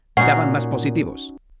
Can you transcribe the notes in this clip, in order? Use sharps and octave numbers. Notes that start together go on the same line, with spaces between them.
A#2 C#4 D#4 F#4 F#5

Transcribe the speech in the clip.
daban más positivos.